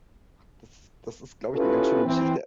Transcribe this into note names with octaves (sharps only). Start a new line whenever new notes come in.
C#4 E4 F4 G4 A4 B4
E3 C4